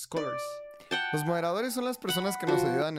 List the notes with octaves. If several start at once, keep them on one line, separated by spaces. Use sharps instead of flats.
D5
F#5 G5 A5
F#5 B5
F3 F#4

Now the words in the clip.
scholars? Los moderadores son las personas que nos ayudan